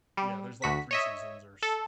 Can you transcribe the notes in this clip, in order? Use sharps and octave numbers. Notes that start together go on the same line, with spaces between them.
G3
D2 F#4 B6
C#5 D#5 E5
A4